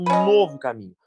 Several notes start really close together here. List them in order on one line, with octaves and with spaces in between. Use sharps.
B4 C#4 D#5